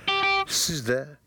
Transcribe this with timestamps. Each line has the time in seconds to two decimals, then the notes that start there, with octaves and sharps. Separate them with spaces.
0.08 G4
0.23 G4